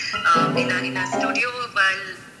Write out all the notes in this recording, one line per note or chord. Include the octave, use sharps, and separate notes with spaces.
E6 F6 B6 D#7 F7 F#7
D3 E3 G3 A3 B3 C#4
B2 B4 C5
C3
A#5 B5
G#3 C4 C#4 D#5 F5 G5